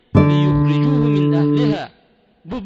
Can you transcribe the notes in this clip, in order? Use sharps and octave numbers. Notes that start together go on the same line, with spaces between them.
D3 D5